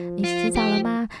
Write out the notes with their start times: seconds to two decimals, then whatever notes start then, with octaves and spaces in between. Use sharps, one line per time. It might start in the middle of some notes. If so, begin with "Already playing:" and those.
Already playing: F3
0.24 F4
0.56 G4